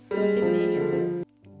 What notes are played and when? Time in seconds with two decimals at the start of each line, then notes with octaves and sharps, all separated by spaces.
0.11 G3
0.17 G#3
0.42 F3
0.76 D3
0.93 F3